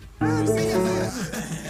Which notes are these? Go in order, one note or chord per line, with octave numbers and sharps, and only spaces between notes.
A2 D#3
A3
F#3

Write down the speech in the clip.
Hát, még azért,